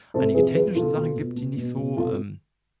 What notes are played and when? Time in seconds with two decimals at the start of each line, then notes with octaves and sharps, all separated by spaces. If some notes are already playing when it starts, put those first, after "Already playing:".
0.14 C3 A4 C5
0.34 F3 G#4 B4
0.55 F3 G#4 B4
0.75 B2 F4 A4
0.96 B2
1.16 B2
1.36 B2
1.57 B2
1.76 B2
1.96 C3 F4 A4